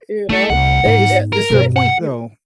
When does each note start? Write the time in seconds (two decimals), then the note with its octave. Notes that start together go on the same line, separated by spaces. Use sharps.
0.29 A3 E4 A4
0.50 C2 A3 F#5
0.85 G#2 B3
1.33 A#4
1.50 G2 B2
1.76 F#5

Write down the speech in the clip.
You know, they, is, uh, is they there a point though?